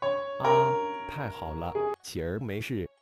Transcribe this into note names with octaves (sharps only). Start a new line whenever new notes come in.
C#5
A#4
G#4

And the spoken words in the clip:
啊，太好了，喜儿没事。